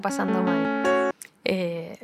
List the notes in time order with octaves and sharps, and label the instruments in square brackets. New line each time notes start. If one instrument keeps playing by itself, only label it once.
[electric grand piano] C#4
A3
C#4
C#4
[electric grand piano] F#4 [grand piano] C#5